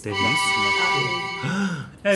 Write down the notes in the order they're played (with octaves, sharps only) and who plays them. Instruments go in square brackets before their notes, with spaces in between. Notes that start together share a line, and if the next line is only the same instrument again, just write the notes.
[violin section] G4 B5 C#7